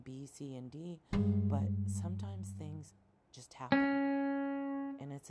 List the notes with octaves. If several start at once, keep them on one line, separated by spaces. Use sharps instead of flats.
G2 G#3
C#4